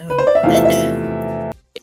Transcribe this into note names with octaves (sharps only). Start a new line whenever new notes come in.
B4
C5
D5
E5
E2 C3 F3 A3 E4 F5
E5
E5